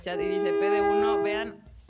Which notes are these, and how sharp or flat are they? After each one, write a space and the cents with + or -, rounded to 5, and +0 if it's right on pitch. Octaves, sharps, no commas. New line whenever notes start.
E4 -10 G#4 -45